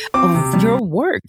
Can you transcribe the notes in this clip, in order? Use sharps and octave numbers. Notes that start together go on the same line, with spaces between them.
C4 D6
C3
G3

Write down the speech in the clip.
of your work.